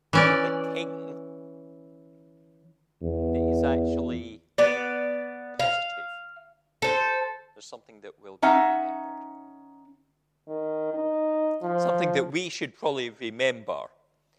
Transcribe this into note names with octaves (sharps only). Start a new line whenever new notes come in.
E3 C#4 D5
E2
B3 D5
F5
A4 C5
C#4 D#4 E5 F#5
D#3
D#4
F3